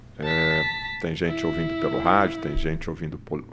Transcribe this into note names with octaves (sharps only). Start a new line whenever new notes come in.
A5 B6
E4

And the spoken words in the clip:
é, tem gente ouvindo pelo rádio, tem gente ouvindo